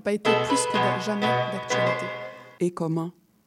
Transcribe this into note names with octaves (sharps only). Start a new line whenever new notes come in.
B2 G#3 B3 A4
B4
B2 G#3 B3
B2 G#3 B3
B2 G#3 B3 B4
C5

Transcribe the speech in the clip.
pas été plus que jamais d'actualité? Et comment?